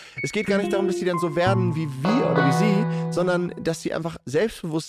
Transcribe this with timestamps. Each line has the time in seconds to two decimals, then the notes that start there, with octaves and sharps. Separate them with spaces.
0.18 C#7
0.48 G3
0.64 F4
1.14 C6
1.46 A#2
2.05 E3 F#3 G#4
2.36 B3 F#4 F#5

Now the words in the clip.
es geht gar nicht darum, dass die dann so werden wie wir oder wie sie, sondern dass sie einfach selbstbewusst